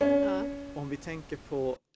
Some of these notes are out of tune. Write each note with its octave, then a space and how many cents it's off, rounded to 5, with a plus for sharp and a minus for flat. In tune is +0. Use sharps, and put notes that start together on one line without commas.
C#4 +30 C#5 +0